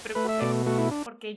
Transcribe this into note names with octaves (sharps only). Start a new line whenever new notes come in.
A3 B4
E5
B2 D5
A3 F#4
E4
D4